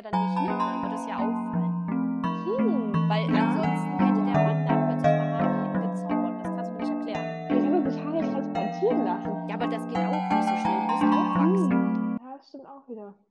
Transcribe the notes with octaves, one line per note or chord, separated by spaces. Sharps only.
F#3 G#5 A#5
A5 B5
A#3 C#4
A#5 C6
F#3
A#3 C#4
F3
A3 C4
F3 B5 C#6
A3 C4
E3 B5 C#6
G3 B3 D4
G#5 A#5
E3 F#5 G#5
G3 B3 D4
D#3 E5 F#5
G3 B3 D4
D#3 D#5 F5
G3 B3 D4
F#3
A#3 D4
F#3
A#3 D4
E3 E5 F#5
G#3 B3 D4
E3
G#3 B3 D4
F3 F5 G5
A#3 D4
F3
A#3 D4
F#3 F#5 G#5
G5 A5
A3 D4 G5 A5
G5 A5
F#3 G#5 A#5
A#5 C6
A3 D4
B5 C#6
F#3
A3 C4